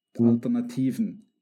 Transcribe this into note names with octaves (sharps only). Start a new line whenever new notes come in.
A#2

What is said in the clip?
Alternativen,